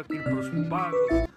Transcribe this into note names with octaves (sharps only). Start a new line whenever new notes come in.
D#4 E6 B6
C3 D5 F6
E3 D4
C#6 D6 E6 B6
B4
A1 E4 E5 A6 C#7